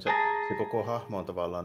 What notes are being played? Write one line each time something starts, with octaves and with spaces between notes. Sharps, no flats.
G#4 A5 A#5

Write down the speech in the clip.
se, se koko hahmo on tavallaan